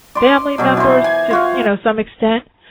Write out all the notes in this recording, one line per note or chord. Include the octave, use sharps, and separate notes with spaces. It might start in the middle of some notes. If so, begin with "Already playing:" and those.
D5 C6
B2 F#3 G#5
E3 C5
G#5
F4 F#4 F5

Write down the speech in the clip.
family members, to you know some extent.